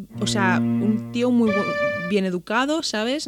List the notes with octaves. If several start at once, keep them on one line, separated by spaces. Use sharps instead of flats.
A#2
D5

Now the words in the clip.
o sea, un tío muy bien educado, ¿sabes?